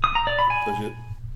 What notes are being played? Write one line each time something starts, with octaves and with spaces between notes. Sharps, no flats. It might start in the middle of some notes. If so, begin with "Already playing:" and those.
D#6
A#5
D5
B5
G#5